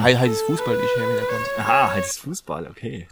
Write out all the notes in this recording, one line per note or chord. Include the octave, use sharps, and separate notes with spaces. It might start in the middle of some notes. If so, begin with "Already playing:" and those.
A4
B4
C#5
C#5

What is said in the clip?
Heil, heil ist Fußball, wie ich im Hintergrund. Aha, heute ist Fußball, okay.